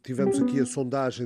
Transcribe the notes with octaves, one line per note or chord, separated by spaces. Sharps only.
G3
G4
C#4
B3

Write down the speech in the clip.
tivemos aqui a sondagem